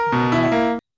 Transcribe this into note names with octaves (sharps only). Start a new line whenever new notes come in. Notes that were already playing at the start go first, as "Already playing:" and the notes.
Already playing: A#4
B2
E4
A#3